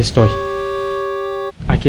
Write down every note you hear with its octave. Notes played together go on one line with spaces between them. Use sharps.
G4 C#5 D6